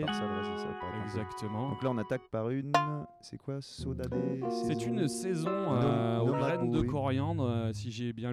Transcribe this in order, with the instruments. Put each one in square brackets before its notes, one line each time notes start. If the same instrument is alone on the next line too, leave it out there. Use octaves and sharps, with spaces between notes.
[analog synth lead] G#3 [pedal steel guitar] F#4 G#4 F#5
[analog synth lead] B5
[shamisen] F4
[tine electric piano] D#2 B2 F3
F3 F#3 A#3 C#4 F#4 B4
A#3 F4 F#4
E4 G4 D5 C6 E6
F#4 E5
B4 D#5 A#5 E6
[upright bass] D#2 G#2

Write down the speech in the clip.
par ça, le reste, ça va paraître un peu- Exactement. Donc là, on attaque par une. C'est quoi Soda des C'est une saison Nom- aux graines de coriandre, si j'ai bien